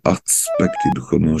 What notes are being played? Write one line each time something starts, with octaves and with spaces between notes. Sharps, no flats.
E5
D5
E5
G#5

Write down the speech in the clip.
aspekty duchovného